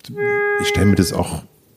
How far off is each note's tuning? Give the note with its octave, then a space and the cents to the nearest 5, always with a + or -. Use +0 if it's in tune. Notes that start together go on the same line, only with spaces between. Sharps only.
G#4 -20